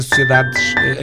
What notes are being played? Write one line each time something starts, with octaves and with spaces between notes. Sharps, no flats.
A6
G6
B6
A6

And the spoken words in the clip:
sociedades eh,